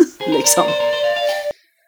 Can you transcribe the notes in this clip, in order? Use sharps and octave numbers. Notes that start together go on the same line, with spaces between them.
G#4 C5
A#4
A#4 D5
A#4
C5
A#4
C5
F5
F5
G5